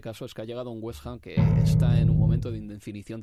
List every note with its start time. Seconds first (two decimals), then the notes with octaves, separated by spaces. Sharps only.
1.37 D#1 G#1 B2 F#3